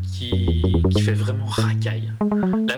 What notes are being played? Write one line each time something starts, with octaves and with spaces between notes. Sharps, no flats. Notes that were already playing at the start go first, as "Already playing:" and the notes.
Already playing: F#2
F#2
E2
F#2
E2
F#2
G#2
A2
G#3
G#3
F#3
A3